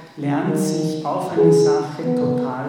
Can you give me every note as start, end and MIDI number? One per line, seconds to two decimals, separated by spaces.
0.48 1.04 51
1.38 1.82 68
2.04 2.48 59